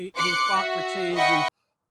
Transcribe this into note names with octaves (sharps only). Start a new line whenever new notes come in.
C6 D6 F#6 C#7
F#4 E5
D#5 E5 F#5 G5 B5 C#6